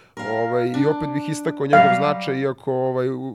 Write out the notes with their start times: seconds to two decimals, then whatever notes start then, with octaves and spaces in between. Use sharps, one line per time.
0.17 A#4 F5
0.74 D4
1.73 F#3 G3 F5